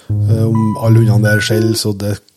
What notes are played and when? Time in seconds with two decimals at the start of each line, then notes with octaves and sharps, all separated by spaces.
0.10 G#2
0.32 C#3
0.55 B5
0.87 A#2
1.25 F#6
1.50 F4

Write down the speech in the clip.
eh, om alle hundene der skjeller så det